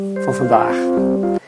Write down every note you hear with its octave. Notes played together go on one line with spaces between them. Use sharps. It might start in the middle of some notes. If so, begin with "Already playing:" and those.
Already playing: G3
C5
F4
C4
G3
F4